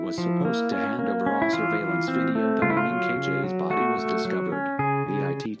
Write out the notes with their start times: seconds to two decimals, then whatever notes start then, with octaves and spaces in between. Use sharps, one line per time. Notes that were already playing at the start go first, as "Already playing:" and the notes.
Already playing: E4
0.18 F3
0.45 A#3
0.72 C#4
0.99 A#3
1.26 C#4
1.42 E4
1.53 E3 F4
1.81 E3
2.08 C4
2.35 A3
2.62 C#3 F4
2.70 E4
2.77 F4
2.90 F#3
3.16 C#3
3.44 F#3
3.70 A3 F#4
3.98 A3
4.25 F#3
4.52 C#4
4.79 C#3 G#4
5.06 C#3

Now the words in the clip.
was supposed to hand over all surveillance video the morning KJ's body was discovered. The IT